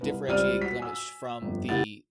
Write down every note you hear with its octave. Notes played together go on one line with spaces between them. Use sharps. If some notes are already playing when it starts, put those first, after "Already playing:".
C2 B4
C#2 G3 C4 D5 F6 D#7
F#4 B6
G#5 E6
G1 F2
C#3 A#3 E4 G4 F#5 A6